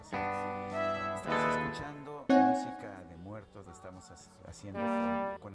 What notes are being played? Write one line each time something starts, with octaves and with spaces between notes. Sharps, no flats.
G2 B3 D4
E4 E5
D#2 A#2 G#3 A4 B4 E5
C4 D#4 C#5 F#5 G#5
G3 A#3